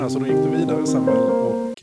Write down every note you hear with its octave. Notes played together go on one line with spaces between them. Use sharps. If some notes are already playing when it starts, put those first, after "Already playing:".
Already playing: C3
C4
D#3 G4
C4
D#3 A#4
C4
A#3 C5
A#3
A#3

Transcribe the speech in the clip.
här, så då gick du vidare sen väl och...